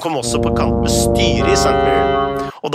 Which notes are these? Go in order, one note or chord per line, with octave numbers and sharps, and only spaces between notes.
G1 C#2 A#2
C#3 G4